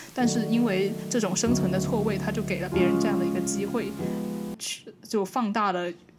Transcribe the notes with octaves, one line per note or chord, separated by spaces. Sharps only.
D#3 F#3 A3 D4 F#4
D2 C#3 F#3 B3 D#4
C#3 F3 G#3 C#4 F4
F3 G#3 B3 D#4 G4